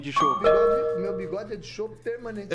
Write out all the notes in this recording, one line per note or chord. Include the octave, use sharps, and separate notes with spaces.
C#6 D6
A#4 D#5